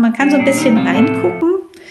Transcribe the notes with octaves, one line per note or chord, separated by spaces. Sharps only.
G3 C4
A#2 D4
D#3 G3 D#4
C3 F3 F4
A2 A3 A4
F3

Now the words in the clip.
Man kann so ein bisschen reingucken